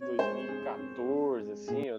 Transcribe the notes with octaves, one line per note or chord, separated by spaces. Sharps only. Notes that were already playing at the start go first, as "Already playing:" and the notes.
Already playing: C4 C#5
G#3 C5
C4 G#4
C4
C4
G#3
A#2 G#4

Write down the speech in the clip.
2014, assim. Eu